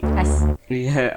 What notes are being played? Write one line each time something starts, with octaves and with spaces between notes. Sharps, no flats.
D2